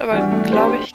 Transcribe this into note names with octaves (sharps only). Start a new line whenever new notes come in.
E3 G3 D4 F#4
A3
D4 G4 C5